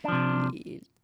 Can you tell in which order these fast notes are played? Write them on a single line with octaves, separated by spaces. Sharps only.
D4 F3 C3